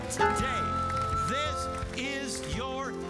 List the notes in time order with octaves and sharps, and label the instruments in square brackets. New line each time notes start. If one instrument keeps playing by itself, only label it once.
[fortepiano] G#4 A5 F#6 [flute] E6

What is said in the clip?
today. This is your